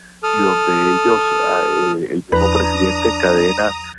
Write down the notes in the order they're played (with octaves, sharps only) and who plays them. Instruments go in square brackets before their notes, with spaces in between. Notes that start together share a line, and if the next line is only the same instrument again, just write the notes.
[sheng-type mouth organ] A4 D#6 F6
[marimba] E2 F3 [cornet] D4 [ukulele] B4 [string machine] A#5 D#6